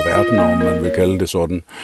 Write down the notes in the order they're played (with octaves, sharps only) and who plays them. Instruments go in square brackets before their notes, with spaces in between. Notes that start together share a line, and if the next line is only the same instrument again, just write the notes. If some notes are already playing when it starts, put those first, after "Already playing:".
Already playing: [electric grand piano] D#5
[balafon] F4
A#3
A#4
C#5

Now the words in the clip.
verdener, om man vil kalde det sådan.